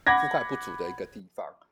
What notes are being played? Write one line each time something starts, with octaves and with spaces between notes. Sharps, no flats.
F#5 B5 D6 G#6 A#6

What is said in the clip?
覆盖不足的一个地方。